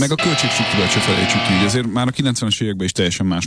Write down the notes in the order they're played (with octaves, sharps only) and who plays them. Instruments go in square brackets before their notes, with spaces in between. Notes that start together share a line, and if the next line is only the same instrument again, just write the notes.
[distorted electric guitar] A#2 E5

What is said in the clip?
Meg a költségstruktúrát se felejtsük ki, ugye azért már a 90-es években is teljesen más